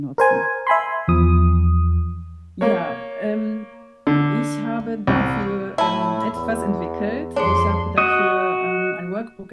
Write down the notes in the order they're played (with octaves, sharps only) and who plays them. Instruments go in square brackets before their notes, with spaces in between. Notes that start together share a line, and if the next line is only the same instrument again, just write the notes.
[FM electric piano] A#4 C5 G#5
E5 G#5 B5 C6
E2 F3 D#6
[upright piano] A#3 C#5
[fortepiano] D3
C2
[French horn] A2 [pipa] E4 [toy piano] E5 A5
[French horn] E2
[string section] F2 C6 [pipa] D4 [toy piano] G#4 C5 C#5
[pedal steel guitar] F#4 D#5